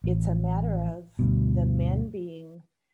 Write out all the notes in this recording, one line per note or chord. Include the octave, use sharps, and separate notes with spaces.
A1
D2 G2 B2